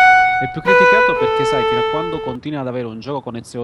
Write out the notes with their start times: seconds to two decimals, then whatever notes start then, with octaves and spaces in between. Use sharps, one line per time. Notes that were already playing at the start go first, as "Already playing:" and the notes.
Already playing: F#5
0.66 B4
1.17 A4